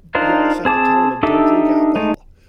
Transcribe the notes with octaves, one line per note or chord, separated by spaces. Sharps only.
D4 D#4 F4 A#4 C5
C4 G#4 A5 D6
D4 D#4 G4 A4 E5
G#3 A3 D#4